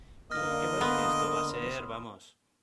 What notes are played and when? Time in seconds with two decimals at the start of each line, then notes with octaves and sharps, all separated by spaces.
0.31 D3 A#3 D#5 F6 A#6
0.81 B3 B5 C6 D#6